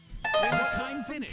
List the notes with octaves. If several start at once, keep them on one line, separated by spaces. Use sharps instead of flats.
A5
D#5
G#5
F5